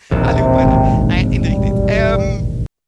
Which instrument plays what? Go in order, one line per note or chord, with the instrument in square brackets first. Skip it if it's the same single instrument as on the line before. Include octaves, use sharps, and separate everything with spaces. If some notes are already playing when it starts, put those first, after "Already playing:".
[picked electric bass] E1 A#1 D#2 [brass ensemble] C3
[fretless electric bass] G#1
[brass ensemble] G3